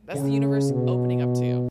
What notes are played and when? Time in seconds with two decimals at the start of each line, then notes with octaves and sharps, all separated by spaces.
0.14 C#3
0.70 B2